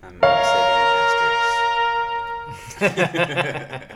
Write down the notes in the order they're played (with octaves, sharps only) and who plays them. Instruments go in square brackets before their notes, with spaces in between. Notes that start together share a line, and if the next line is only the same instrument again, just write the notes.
[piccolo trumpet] A#4 [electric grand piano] C#5 [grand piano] F5